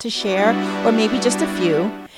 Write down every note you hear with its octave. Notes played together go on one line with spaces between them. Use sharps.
G3 B3 D4 E4 F#4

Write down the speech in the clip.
to share, or maybe just a few.